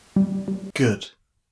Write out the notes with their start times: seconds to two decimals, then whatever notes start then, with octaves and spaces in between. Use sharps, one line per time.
0.16 G3
0.48 G3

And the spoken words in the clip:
Good.